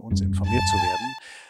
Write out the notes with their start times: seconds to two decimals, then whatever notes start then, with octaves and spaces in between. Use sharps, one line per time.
0.10 E1 F#2 G3
0.47 A5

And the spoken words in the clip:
uns informiert zu werden.